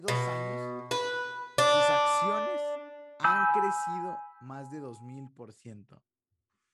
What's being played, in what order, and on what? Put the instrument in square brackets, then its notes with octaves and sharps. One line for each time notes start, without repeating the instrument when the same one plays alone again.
[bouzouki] B2
B4
D4
[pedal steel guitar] G#5 B5 D6 E6 G6